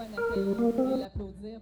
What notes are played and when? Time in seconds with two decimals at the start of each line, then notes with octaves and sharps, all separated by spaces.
0.17 A#4
0.36 G3
0.58 A#3
0.78 C4